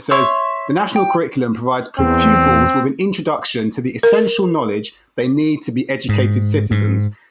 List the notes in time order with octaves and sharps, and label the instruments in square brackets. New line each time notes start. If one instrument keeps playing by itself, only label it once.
[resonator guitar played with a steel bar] C#5 [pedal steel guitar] E5 C6 E6
[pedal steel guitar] G5
[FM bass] E2 [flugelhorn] C4
[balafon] A#4
[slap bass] G#2
G#2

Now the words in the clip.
says the national curriculum provides pupils with an introduction to the essential knowledge they need to be educated citizens.